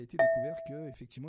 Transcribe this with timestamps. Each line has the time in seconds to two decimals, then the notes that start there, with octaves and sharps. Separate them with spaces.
0.19 E5